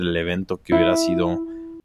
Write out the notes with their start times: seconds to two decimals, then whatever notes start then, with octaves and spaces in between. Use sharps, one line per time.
0.72 E4